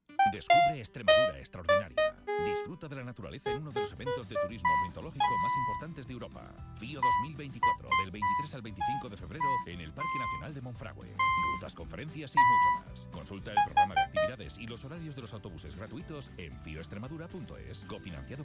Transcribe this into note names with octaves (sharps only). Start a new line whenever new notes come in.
G5
F5
D#5
D5
D#5
G#4
G#4
G#4
B4
D5
B5
G#5
B5
B5
B5
C6
B5
G#5
B5
C6
C6
B5
G#5
G#5
G5
D#5